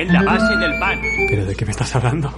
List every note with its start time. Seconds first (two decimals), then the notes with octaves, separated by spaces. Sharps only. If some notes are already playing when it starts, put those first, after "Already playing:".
0.08 F3 A6
0.19 G3 G6
0.29 A3 E6
0.40 A#3 F6
0.55 E4
0.71 A#4 D7
0.87 A4
1.02 A4 C#7
1.17 G4 D7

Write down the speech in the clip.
en la base del pan. ¿Pero de qué me estás hablando?